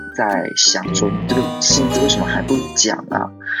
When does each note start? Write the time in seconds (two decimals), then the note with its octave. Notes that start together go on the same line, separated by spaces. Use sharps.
0.85 A1 F3 D4
1.29 D#3 B3
1.70 A#1 G2 F3 B3 B4
1.90 G#4 D#5 G5
2.48 F4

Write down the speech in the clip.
在想说，你这个薪资为什么还不讲啊？